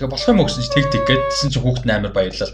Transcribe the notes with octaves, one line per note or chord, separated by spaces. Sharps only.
D5
C#5